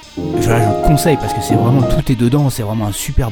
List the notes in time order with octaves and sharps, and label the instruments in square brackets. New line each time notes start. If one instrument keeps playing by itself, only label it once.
[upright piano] F2 D#3
F4
G#4
F5
D#5
F5
G#5
G#5
C2 A#2 F3 F5
D#5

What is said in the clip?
voilà, je le conseille parce que c'est vraiment tout est dedans, c'est vraiment un super